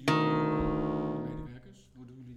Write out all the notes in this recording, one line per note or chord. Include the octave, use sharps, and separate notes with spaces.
D2 D#3